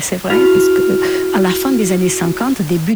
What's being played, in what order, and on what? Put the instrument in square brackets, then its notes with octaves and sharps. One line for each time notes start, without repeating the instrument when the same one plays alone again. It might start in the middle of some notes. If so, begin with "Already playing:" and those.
[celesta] E4 F#4 F6 F7